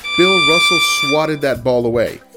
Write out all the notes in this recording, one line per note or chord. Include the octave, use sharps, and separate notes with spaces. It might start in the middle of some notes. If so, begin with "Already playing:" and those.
D6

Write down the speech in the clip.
Bill Russell swatted that ball away.